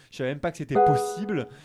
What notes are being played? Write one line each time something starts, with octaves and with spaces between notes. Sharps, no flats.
G#4 B4 F#5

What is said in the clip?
Je savais même pas que c'était possible.